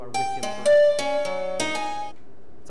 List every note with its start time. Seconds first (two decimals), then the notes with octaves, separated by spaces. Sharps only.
0.14 G5
0.43 G#3
0.66 D5
0.99 C#4
1.25 F#3
1.60 D#4
1.75 G#5